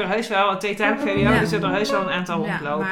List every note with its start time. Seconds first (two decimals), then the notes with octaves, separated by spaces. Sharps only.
0.84 C#4
1.02 D4
1.17 C#2
1.36 E3
1.65 C#4
1.89 C#5